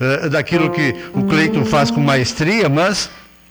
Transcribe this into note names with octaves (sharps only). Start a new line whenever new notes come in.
F3
G3
A3
A#3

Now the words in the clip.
daquilo que o Cleiton faz com maestria, mas